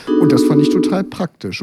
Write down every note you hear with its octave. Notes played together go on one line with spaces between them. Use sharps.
B3 D4 D#4 F#4 G#4 A4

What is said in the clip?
Und das fand ich total praktisch.